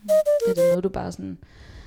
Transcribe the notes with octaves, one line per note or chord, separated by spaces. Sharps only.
D#5
D5
A#4
C5